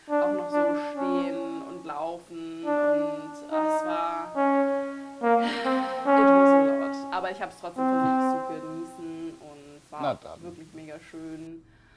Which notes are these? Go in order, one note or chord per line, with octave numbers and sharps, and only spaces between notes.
D4
D4
C#4
D4
D#4
C#4
A#3
C4
C#4
C4